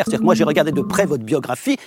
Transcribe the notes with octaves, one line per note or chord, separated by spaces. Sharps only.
A3
G#3
F#3
G#3
F#3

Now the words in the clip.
C'est-à-dire que moi, j'ai regardé de près votre biographie.